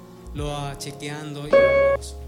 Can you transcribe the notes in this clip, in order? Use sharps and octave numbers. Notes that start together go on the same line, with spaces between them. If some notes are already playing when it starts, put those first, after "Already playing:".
C#5